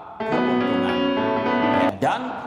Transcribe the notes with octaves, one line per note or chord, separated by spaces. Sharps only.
A3
F#3 B3
C#4
F#3
C#4
A2 A3
A3
B3
A2 D4
C#4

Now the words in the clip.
Keuntungan. Ya dan